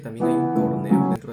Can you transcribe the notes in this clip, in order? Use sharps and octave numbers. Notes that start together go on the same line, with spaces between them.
E3 B3 E4
C#3 A3 E4 B4
C#3 F#3 C#4